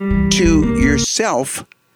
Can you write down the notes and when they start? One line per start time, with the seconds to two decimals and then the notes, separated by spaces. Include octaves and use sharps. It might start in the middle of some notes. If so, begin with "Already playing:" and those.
Already playing: G3
0.10 E3
0.45 D3
0.62 D3 A#3
0.80 C#3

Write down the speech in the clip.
to yourself